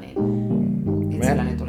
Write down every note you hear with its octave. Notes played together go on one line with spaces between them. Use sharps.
A#2 G#3 D#4 G4
C#3 E3 G3 A#3
G2 D#3 G#3 D#4 G4
D#2 D#3 G3 A#3